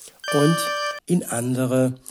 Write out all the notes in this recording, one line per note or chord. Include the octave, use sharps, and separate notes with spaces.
D5 G6